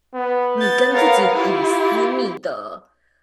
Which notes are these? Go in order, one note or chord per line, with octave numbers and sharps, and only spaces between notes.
B3
G6 A6
A#4 C#5 F5
E4 F4 G4